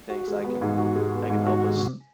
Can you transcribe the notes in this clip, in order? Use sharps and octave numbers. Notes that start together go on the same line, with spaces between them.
F#4
G#3
B3
G#2
F#4
G#3
B3
G#2
F#4
G#3